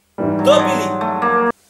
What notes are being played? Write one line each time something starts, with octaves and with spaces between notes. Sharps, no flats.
G#2 E3 G3
F#3
F3
F#3
A3
A#3